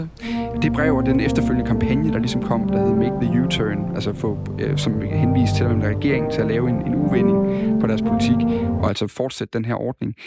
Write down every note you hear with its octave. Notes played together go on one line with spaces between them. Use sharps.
C2 A#2 A#3
C4
A#3
A3
D2 C3 G3
G3
F3
G1 G2
D3
D#3
D3
D2 C3 D#3
F3
G3
A3
G1 F2 C3 A#3
A#3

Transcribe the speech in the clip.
Grad. Det brev og den efterfølgende kampagne, der ligesom kom, der hed Make the U-Turn, altså få, øh, som henviste til, at regeringen til at lave en, en uvending på deres politik, og altså fortsætte den her ordning.